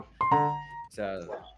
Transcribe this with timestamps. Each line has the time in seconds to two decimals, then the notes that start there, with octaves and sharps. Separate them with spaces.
0.21 C6
0.31 D3 A#5